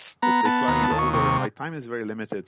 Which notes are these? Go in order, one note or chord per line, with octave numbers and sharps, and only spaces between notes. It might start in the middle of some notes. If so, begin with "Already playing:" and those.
B3 A#5
B3 A5
D#2 A#5
A5
D#2
C#6
C3 C#6